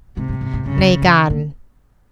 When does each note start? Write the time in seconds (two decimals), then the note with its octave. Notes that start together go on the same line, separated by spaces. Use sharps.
0.17 G#2 C3
0.29 G2
0.41 G#2
0.53 G#2
0.65 G2 C#3
0.78 F2
0.90 F2
1.02 G2
1.30 A#2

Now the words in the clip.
ในการ